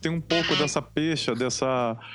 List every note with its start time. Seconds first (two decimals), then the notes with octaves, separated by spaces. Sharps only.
0.31 G#3
0.52 F#3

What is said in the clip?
tem um pouco dessa pecha, dessa